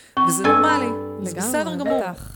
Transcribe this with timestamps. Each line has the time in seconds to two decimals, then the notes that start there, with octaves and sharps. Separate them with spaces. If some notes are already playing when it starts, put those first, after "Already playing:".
0.17 C4 C#6
0.44 G2 A4 G#5
0.69 B5
1.86 A#4 D#5